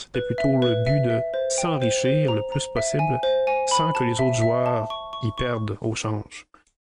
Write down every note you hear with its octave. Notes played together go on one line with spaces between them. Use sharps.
B4
E5
B4
E5
E5
C5
G5
C5
C5
A#5
A#5
E5
G#5
C5
G#5
B5
A5
E5
E5
A5
C#6
C#6
C#6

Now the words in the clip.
C'était plutôt le but de s'enrichir le plus possible sans que les autres joueurs y perdent au change.